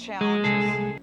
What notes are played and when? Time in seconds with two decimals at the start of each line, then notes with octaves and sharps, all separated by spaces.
0.21 G#3
0.44 C2 G#4 A4